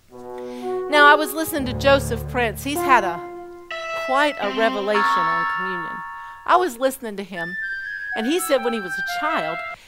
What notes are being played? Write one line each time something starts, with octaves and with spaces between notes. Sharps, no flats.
B2
F#4
G#4
D2 A2
F4
E5
C4
A#5 C#6 E6 F6 G#6 A6
A6
G6
G#6
F#5
E6
G5
G6
G6
F5
E5
F5